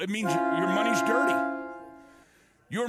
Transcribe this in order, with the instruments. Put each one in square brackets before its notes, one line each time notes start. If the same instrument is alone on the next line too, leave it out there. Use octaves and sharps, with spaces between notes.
[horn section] C#4 E4 F4 C5 F5